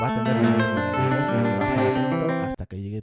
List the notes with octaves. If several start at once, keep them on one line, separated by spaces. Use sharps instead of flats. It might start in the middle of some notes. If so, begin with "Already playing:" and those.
Already playing: A4
A3
A#2 A3
A3
C5
D4
C3 A4
D4
A#2 G3
D4
C3 D4
D4
C4
E3
C4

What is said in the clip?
va a atender de mil maravillas y que va a estar atento hasta que llegue